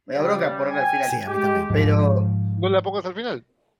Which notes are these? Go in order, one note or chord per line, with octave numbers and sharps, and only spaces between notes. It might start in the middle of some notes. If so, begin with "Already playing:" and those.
C#3 G3
G5 G#5
G#3 G4
G#2 F3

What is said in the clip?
Me da bronca ponerla al final. Sí, a mí también. Pero No la pongas al final.